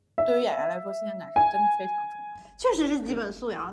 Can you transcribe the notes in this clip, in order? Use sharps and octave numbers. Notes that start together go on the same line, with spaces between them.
E5
G#5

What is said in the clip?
对于演员来说，新鲜感是真的非常重要，确实是基本素养。